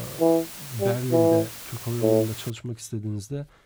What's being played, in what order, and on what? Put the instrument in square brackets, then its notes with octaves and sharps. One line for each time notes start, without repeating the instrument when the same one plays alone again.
[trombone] E3
G3
E3
A2